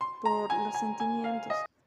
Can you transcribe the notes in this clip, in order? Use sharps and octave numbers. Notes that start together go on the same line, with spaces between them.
C6
A#5
G#5
G#5
G#5
F5
D#5